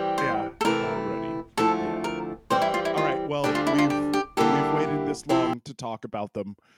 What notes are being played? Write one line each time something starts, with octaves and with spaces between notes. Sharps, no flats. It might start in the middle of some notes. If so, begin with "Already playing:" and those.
Already playing: E3 G3 C4 G4
C5
A4
C3 E3 A3 E4 A#4
D2 D3 F3 A3 E4 A4
A#4
E3 G3 C4 G4 C5
E4
F4
E4
F4
D2 D3 G3 D4 G4
F4
E4
F4
G4
G4
D3 G3 A#3 E4 G4 A4
C3 F3 C4 E4 G4